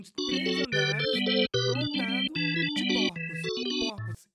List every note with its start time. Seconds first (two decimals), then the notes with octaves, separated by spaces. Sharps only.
0.18 D4 F#4
0.32 F#3 C4
0.46 F#4 A4
0.72 D3 G4 B4
0.99 A4 C5
1.13 G3 B3
1.26 A4 C5
1.54 B2 G4 B4
1.75 C4
1.81 D4
1.94 G3 C4
2.08 C4
2.35 E3 D4
2.56 E4
2.62 D4
2.76 G3 B3
2.89 D4 F#4
3.16 E3
3.44 F#4 A4
3.57 B3
3.65 G4
3.70 D4 F#4
3.98 A2